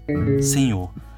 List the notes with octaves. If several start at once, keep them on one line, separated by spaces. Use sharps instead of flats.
D3
F2
A2
C#3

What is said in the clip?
Senhor,